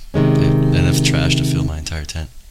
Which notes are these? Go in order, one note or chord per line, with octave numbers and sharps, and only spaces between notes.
C3 D#3 G#3 C#4